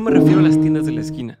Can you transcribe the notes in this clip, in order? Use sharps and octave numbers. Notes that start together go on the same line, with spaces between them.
D3
D#3